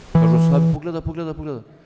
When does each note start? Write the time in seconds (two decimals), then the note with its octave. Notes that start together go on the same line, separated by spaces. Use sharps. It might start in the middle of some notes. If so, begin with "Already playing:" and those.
0.15 E3